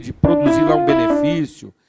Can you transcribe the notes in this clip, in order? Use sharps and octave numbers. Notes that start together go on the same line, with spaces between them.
D4
E4
F4
E4
D4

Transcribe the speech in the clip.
de produzir lá um benefício,